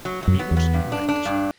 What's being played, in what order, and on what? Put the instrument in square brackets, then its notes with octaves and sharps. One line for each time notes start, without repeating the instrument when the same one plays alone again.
[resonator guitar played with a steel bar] F#3
[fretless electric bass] F#2 [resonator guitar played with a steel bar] F#3
[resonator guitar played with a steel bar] B3
[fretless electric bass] E2
[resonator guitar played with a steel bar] B3
G2
D4
D4
G2